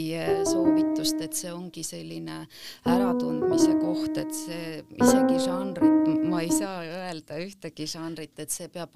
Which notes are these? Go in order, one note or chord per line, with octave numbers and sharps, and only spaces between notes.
G4
E4
D#4
B3
F#4
E4
D#4
B3
C4
D#4
D#4